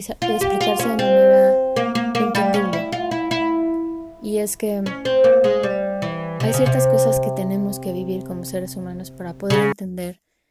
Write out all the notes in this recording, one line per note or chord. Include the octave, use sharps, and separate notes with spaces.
F4
G4
F4
C#4
C4
A#3
A#3
A#3
G3
C#4
E4
F4
E4
E4
C#4
C4
A#3
G#3
G3
E3
C3
C#3
C3
C#3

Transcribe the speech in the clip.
explicarse de manera entendible. Y es que hay ciertas cosas que tenemos que vivir como seres humanos para poder entender